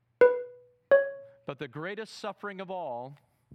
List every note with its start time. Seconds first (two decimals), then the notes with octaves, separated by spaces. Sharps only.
0.21 B4
0.91 C#5